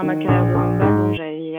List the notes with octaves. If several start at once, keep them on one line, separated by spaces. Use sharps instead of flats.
D#3
A#1
A#1
G#2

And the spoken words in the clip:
à ma carrière de handball, donc j'avais